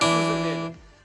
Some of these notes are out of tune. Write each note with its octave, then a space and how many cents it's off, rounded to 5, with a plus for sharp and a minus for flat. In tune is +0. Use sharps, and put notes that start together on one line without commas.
E3 +5 D4 -15